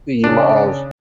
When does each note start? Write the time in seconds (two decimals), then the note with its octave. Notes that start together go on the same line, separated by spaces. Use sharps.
0.24 C#3 D4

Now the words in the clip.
theme of